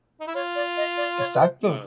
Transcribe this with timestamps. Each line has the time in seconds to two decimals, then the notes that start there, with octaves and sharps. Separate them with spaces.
0.20 D#4
0.27 E4
0.35 F4 C#5
0.56 D5
0.77 D#5
0.97 D5
1.19 C#5
1.34 B4
1.40 C5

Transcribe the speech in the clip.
Exacto, ah.